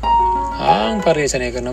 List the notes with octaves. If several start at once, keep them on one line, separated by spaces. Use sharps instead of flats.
C#4 A#5
F#4
C#4
C#4
B4 G#5
B4
B4